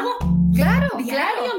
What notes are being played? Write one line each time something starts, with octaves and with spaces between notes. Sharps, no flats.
D2 F3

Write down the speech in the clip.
luego, Claro, diario, claro.